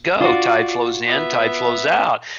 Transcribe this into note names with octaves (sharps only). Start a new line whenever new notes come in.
F4 F#4 D5
B3 E5